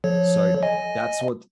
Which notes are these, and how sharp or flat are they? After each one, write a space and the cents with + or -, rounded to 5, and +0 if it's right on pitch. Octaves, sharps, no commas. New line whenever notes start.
F3 +0 A4 -40 C#5 +0
D#5 -5 G#5 +0